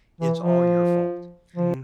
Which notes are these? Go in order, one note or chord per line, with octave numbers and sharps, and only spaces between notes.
E3
F3
F3